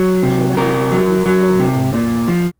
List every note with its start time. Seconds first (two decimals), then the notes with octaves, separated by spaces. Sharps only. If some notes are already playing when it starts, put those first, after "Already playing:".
Already playing: F#3 C#5
0.23 C3
0.57 C3 A#4
0.91 F#3
1.26 F#3
1.59 C3
1.94 A#2
2.28 F3